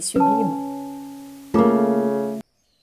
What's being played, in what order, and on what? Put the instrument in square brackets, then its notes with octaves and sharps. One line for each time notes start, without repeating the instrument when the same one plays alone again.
[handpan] C#4 [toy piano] B4 A5
[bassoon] C#3 [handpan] A3 [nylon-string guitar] A#3 A4 [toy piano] F4 D6